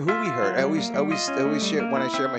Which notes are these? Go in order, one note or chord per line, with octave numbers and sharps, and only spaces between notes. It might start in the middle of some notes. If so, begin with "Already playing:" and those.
F4 E5
F4
F#3
G3
A#3
G3
F4 D#5
C#4
A3
G3
A#3
E4
C4 E5